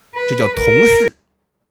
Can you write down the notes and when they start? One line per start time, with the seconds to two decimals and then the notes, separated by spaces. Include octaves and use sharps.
0.15 B4
0.57 A#4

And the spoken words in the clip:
这叫童试。